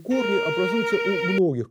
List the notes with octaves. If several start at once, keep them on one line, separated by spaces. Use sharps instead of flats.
A#4